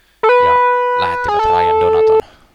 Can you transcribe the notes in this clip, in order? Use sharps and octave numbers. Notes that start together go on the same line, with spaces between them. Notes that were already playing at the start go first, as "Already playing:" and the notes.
A4
B4
G#4
A4